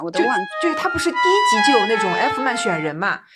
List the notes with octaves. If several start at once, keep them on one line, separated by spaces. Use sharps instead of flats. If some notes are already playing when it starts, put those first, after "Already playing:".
G#5
D#5
F6
B5
G#5
A4
F5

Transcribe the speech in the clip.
我都忘。就是它不是第一集就有那种 F 曼选人嘛？